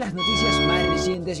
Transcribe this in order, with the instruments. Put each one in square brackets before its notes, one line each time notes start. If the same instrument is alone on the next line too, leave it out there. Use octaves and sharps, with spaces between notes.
[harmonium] D2 [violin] C#6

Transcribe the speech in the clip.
las noticias más recientes